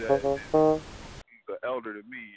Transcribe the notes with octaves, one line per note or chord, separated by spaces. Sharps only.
C#3
C#3
D#3